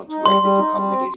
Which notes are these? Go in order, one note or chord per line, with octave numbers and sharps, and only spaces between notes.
D#4
G3 C6
G3
D#4
G3
C4